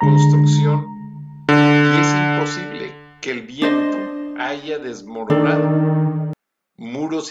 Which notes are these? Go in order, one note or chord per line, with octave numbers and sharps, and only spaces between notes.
D3 G#3 A#5
D3
D4 C5 D#5
D#3 D4 A4 D5